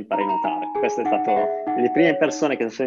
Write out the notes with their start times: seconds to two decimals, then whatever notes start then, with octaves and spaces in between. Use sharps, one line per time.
0.13 D#4 A#5
0.21 B5
0.29 A#5
0.44 D#4 G#5
0.75 G#4 G#5
1.05 D#4 F#5
1.28 F#5
1.36 G#4 E5
1.67 D#4 F#5
1.98 C#5
2.28 D#4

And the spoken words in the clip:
impari a nuotare. Queste sono state le prime persone che sono